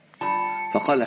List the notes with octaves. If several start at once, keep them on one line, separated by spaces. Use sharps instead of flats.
G3 F4 B4 A5 B5 C#7